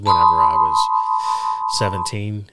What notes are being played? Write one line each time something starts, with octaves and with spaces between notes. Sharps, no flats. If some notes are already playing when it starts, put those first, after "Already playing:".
A5 B5 C6 D#6